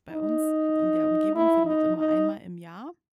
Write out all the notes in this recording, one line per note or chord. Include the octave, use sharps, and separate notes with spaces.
D#4
E4
D#4
D#4